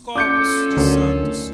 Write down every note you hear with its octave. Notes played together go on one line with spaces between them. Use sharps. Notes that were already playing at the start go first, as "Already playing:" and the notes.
C#4 F4 A4 D5 D6 G6 C#7
D2 D4 A#4 C#5